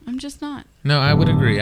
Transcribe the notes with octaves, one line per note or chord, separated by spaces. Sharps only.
G1 A2 D3 F#3